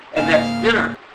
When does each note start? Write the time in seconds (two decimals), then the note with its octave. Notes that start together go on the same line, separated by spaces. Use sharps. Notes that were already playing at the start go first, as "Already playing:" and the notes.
0.17 G#2 C#3 A#3 F5 G#5 E7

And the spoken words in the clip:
And that's dinner.